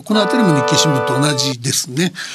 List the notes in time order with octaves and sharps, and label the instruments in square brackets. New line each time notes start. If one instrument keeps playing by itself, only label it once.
[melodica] B3 B4 [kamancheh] A4 D5